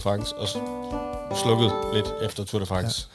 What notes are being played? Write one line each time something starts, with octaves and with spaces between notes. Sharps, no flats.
D4
B3
D4
G3
A4
A4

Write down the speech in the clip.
France, og slukket lidt efter Tour de France.